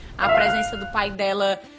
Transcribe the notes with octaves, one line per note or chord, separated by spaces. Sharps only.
F5
E5
F5
F#6
F5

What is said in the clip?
a presença do pai dela